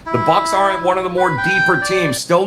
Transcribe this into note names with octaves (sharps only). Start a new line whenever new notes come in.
E4
B4
G5
D5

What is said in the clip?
The Bucks aren't one of the more deeper teams. Still